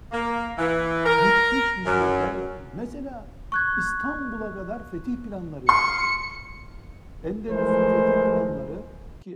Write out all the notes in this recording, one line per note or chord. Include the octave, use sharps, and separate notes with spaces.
A#3
E3
A#4
F#2
C#6 F#6 G#6
C6 F6 C#7
E3 F3 G#3 A3 A#4 C5